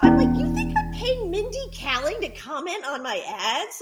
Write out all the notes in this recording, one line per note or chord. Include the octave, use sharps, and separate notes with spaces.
E1 E2 B3 C#4 E4 D5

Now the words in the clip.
I'm like, you think I'm paying Mindy Kaling to comment on my ads?